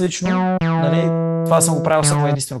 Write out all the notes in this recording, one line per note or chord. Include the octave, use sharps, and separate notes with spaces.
F#3
E3
D3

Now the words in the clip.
лично, нали, това съм го правил само единствено